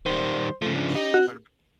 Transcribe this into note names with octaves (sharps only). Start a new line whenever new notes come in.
D#3 G3 C5
C#3 F3 A3
D4
D#4 G4
F#4